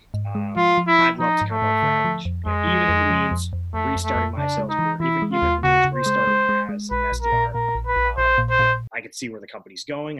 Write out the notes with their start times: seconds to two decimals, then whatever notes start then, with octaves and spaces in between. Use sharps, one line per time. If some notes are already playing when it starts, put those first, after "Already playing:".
0.14 G#2
0.35 G#3
0.56 F3 F4
0.78 F3
0.87 E4
0.99 F3
1.20 F3 D#4
1.41 G#2
1.52 A3
1.62 G#2
1.83 D3
2.05 F3
2.25 F2
2.46 F2 G#3
2.68 F3
2.89 F2
3.10 F3
3.31 F2
3.53 F2
3.74 F2 A3
3.95 F2
4.05 A3
4.15 F2
4.37 C#3 D4
4.58 G#3
4.69 D#4
4.79 E3
5.00 E3 E4
5.22 G#3
5.32 F4
5.42 D#2
5.64 C#3 F#4
5.85 C#3
5.95 C5
6.06 G#3
6.27 G#3
6.49 G#3
6.69 G#3
6.90 A#1 B4
7.12 A#1
7.22 A#4
7.33 A#2
7.53 A#2 A#4
7.75 A#1
7.86 B4
7.96 A#1
8.17 A#1 C5
8.38 A#2
8.50 C5
8.59 A#2